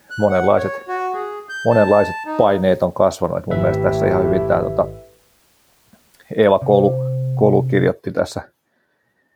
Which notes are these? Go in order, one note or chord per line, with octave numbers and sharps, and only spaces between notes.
F#6
F#5
C#5
F#4
G#4
G6
A5
D#4
G#1 A3 E4 G4 B4 E5
C3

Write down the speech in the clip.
monenlaiset, monenlaiset paineet on kasvanut. Et mun mielestä tässä ihan hyvin tämä tota, Eeva Koulu, Koulu kirjoitti tässä,